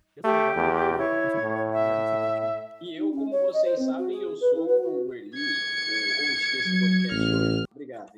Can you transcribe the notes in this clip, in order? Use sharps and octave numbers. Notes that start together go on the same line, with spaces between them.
A3 G4
E2
E4 C#5
A2
E5
D#4
C#4
C#5
D#5
C5
C4
F#4
G#4
B4
E4
B4
F#4
G#6 C#7
F#3
A1 F6